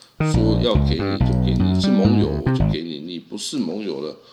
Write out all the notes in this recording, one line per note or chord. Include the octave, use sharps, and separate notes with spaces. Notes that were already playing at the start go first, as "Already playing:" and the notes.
D#3
A#1
C#2
G2
B1
F#2
G3
G#2
D2
C3
G#1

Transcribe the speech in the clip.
说要给你就给你，是盟友我就给你，你不是盟友了，